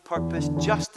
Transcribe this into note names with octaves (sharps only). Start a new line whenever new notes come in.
E2
D3
E2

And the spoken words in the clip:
purpose just